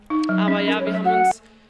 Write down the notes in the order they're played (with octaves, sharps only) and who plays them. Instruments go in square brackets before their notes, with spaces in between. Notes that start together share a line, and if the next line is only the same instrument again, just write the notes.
[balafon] D#4
F#3
C#4
[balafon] C#4 [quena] A#4
[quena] C#5
[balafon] F#3
[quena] E5
[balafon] F#4 [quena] F#5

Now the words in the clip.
aber ja, wir haben uns